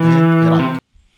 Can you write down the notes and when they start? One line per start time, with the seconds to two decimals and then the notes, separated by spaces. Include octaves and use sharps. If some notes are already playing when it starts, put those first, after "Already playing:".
Already playing: E3
0.59 C3